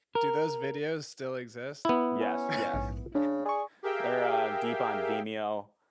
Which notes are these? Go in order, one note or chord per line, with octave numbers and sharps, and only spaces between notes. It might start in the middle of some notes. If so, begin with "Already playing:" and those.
A#4
B3 E4
C#4
A#1 G#2
C#3 D4
G#4 D5 C#6
G4 G#4 A#4 E5 F5 G5